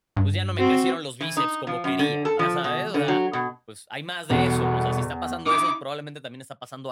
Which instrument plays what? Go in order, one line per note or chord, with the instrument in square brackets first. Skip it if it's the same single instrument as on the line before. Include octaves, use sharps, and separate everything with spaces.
[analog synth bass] G2
[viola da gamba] C4 F#4
[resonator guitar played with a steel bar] E3
D#4
F3
F#2
D3
A4
F3
B2
D3
F#3
B2
[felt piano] E2 [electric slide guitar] B2 F#4 A4
[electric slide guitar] D#4 E4 [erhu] D6